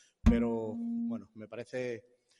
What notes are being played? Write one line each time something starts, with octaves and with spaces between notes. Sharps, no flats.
A#3